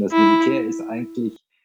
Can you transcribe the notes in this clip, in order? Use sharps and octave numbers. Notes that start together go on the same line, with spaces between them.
E4